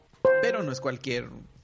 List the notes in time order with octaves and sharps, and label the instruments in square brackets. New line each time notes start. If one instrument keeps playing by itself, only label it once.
[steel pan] C5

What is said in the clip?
pero no es cualquier